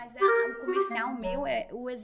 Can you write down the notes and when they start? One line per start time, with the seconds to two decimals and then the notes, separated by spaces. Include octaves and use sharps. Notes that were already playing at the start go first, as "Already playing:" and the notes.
0.21 G4
0.28 A#4
0.68 F#4
0.75 G4
0.90 A#3
1.06 A#3
1.22 F#3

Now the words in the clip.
mas é, o comercial meu é o